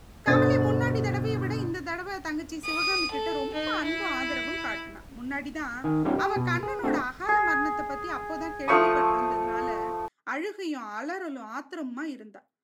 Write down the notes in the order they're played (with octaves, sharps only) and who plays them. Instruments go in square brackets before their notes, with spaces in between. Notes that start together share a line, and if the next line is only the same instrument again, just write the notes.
[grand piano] G1 B2 D3 C5 D#6 A6
[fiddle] D#6
A4
D#4
E4
[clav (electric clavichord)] D#3 G#5
G3 B3 C#4 D#4 F4 G4
G4
B2
G#4
A3 C4 D4 F#4
[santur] G#4
F3 A3 C#6 D#6